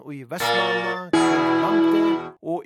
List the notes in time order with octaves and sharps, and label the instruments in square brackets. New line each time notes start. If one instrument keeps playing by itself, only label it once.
[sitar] A#2 A#3 [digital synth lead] A6
[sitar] E2 B2 G#4 [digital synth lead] E4